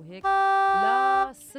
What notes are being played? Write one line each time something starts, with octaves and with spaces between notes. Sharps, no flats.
G4